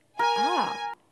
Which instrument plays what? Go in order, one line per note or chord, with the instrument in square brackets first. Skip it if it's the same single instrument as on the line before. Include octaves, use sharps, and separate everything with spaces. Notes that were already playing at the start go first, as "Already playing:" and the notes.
[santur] A#4 [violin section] G#5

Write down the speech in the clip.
Ah,